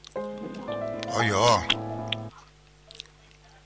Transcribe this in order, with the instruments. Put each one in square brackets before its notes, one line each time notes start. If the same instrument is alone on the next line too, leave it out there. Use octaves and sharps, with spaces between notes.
[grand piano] G#3 C5
B3
A2 D5
E5
A2
F5
G#3 G#5
B3
A2
A2